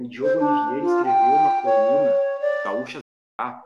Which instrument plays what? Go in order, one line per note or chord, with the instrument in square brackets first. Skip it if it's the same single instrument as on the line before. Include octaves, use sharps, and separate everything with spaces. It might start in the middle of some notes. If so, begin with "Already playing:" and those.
[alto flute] C5
D4
F4
G5
C#5
D5